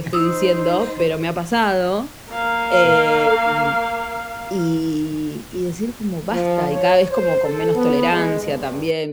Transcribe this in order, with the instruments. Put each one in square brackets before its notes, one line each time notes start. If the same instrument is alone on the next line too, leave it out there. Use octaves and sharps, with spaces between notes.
[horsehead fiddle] D#4 C5 [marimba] D#6 E6
[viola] A#3 F5
[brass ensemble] F3
C#5
C5
A4
B3
G#3
G2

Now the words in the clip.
estoy diciendo, pero me ha pasado. Em, y, decir como basta, y cada vez como con menos tolerancia también,